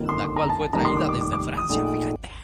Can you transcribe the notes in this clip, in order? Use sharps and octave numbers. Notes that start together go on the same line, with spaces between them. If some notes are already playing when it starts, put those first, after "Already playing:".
Already playing: G1 F2 D#3 A#3
C6
C6
A#5
A5
A5
F1 F2 D#3 G3 A#3 A#5
C6
D6
D6
D6
D6
D#6
A#1 A#2 A3 D#4